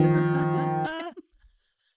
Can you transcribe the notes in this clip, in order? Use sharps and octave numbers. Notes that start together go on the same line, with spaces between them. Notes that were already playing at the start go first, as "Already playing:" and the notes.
Already playing: D#3 F3